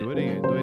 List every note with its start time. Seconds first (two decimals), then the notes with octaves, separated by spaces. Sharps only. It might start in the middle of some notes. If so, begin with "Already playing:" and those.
Already playing: C5
0.14 C#3 F#3 A#3
0.44 C#3 F#3 C5